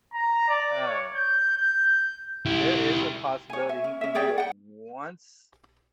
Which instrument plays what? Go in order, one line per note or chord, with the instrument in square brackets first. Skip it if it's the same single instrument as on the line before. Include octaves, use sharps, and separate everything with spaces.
[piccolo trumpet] A#5
D5
C#5
G6
G6
[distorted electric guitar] E4 G4
[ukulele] C#5 G#5
E5
C#4
C#4 E5
G#4 C#5 D5 G5
F#5 G5